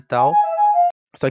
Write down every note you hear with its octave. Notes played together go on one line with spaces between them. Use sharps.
G#5
G#5
E5
G#5
F5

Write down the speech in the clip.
tal. Só